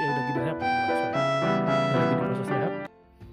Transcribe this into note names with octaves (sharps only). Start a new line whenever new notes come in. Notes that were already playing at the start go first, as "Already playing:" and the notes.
Already playing: A5
B3
E4 B4 D5
B3 G5
E4 B4 D5
C#3 E5
E3 G3 B3
C#3 E5
E3 G3 B3
G3
D4 G4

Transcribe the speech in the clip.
Dia lagi di rehab ya? Bukan sorry. Ya lagi di proses rehab.